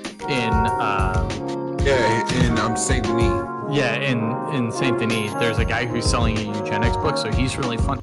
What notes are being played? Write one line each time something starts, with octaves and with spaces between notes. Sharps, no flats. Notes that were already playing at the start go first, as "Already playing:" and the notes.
C3 D#3 F#3 A#3 F#4 A#4
C#3 F#3 A#3
C#3 F3 A#3
A#2 G#3 F#4 A#4
C3 F#3 A#3 D#4 F#4
C#3 F#3 A#3 C#4 F4
C#3 G#3
C3 D#3 F#3 A#3 C4 D#4
C3 F#3 A#3 C#4 F4
D#3 A#3 C#4
C3 D#3 G#3 C4
D#3 F#3 A#3
D#3 A#3 C#4
C#3 F#3 A#3 C#4